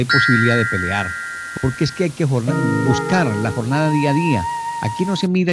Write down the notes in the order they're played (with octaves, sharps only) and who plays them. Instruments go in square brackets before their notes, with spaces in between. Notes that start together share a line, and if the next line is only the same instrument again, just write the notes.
[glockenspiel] F6 G6 G#6 A#6 B6
[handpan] C#3 E3 D#5 [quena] A#4
[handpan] G#4
[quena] A#5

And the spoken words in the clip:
y posibilidad de pelear, porque es que hay que buscar la jornada día a día. Aquí no se mira